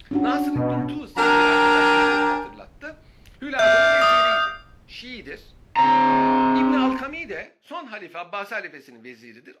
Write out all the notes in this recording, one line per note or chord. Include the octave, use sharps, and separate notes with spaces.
C#4 D4 F#4
B2
F#3 D4 A#4 G5 G#5 A#5
D5 E5 F5 G6
D#6
C4 A#5